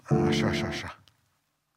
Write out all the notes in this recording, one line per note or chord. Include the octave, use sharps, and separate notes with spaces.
D#2 D3 F3 A3